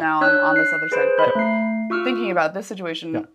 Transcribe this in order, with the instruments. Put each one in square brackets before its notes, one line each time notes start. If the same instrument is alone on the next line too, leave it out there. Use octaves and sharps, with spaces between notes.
[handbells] D4 C#5 E6 F#6
F#6 C7
G#4 B4 C5
B5 G6
A3 C7
F4 C#6 E6 F6